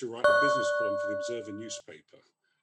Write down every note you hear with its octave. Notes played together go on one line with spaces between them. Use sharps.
D5 C#6 F#6